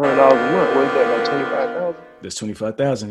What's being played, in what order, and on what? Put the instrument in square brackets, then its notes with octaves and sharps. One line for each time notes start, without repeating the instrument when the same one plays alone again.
[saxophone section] D3 D#3 F3 A#3 B3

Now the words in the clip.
hundred dollars a month. What is that? About twenty five thousand. That's twenty five thousand.